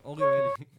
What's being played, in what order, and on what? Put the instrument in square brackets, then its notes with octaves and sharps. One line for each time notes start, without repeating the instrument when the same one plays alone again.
[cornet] C#5